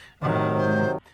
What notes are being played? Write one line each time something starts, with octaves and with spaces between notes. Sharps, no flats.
C3 D#3 F#3
C5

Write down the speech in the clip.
Um,